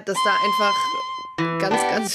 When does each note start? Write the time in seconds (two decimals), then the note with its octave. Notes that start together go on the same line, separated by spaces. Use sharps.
0.16 C6
1.38 E3
1.71 B3 D4 G4